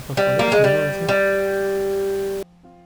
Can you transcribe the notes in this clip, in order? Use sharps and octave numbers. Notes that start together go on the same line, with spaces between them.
G3
A#3
G#3
G3
G3